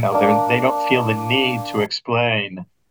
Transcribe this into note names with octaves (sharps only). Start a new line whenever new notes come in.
A#3 D4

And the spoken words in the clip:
know, they they don't feel the need to explain